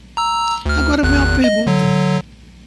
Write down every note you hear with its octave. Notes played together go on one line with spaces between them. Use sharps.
A#5 E6
D2 F6
G#1 E2 F#6
D#5
D3 F#3